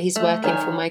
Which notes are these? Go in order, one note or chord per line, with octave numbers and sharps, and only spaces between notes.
A3
D#3 C#5 G#5